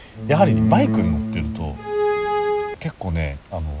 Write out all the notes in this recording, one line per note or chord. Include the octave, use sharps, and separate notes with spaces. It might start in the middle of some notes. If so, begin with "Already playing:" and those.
A2
G#4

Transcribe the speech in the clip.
やはりバイクに乗ってると結構ねあの